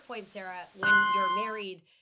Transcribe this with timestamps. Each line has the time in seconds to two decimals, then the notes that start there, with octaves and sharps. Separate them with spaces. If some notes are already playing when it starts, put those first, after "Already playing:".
0.83 C6 F#6